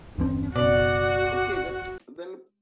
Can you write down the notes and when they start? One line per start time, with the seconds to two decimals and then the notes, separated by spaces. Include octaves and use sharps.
0.18 G1 E2 C4
0.56 F#1 B2 F#4 D5 F#5